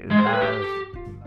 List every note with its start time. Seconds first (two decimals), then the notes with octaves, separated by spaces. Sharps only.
0.11 G#3
0.19 C5
0.26 G#4
0.34 B4
0.42 G4